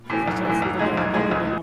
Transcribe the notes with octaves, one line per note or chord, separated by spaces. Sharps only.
A2 E3
B1
A2 E3
B1
A2 G#3 D#4 G#4
B1
A2 G#3 D#4 G#4
C#2